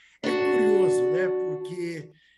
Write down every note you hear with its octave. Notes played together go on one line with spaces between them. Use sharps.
D4 F#4